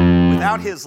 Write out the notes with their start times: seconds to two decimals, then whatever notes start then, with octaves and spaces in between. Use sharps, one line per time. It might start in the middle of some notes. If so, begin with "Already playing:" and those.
Already playing: F2